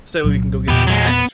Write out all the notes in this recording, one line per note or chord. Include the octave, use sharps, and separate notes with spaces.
C2 A#2 F#3
E2 A#2 B3 G4
F#3 G#3
B3